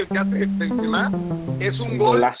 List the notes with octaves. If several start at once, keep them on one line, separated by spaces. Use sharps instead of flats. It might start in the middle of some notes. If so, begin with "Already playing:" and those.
G3
B3
A3
G3
F3
E3
C3